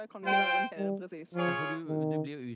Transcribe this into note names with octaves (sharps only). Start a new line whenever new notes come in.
G3 F4 C5 G5
G3
F3 C#4 F4 G#4 C#5
D#3